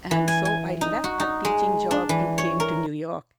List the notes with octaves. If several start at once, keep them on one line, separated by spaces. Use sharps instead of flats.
E3
G#5
G#5
D#4
F#4
D#4
G#3
D4
E3
C#5
A#4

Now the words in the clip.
And so I left that teaching job and came to New York.